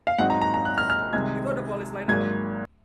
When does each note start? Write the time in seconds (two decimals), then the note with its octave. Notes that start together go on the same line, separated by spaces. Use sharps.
0.07 F5
0.18 G#1 G#2 F#3 C4 D#4 F#5
0.30 A#5
0.41 A#5
0.54 A#5
0.65 F#6
0.78 F6
0.90 F6
1.13 C2 C3 D#3 G#3 G#6
2.08 G#1 G#2 F#3 A#3 G#6